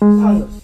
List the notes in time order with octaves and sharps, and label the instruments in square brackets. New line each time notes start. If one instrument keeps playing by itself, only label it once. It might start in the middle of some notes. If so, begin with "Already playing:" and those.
[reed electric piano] G#3